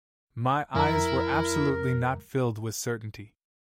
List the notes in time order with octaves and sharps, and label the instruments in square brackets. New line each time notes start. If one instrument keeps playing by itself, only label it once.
[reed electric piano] F2 A#5 [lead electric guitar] E4 [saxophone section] A#4